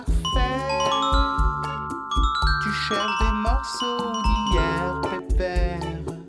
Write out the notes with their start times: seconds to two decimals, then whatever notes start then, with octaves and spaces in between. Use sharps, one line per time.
0.25 C6
0.70 A5
0.80 C6
0.92 D6
1.02 E6
1.14 F6
2.11 D6
2.23 E6
2.35 F6
2.47 G6
2.91 D6
3.00 C6
3.08 A#5
3.17 C6
3.80 C6
4.14 C6
4.24 A#5
4.36 C6
4.47 C6
4.58 F6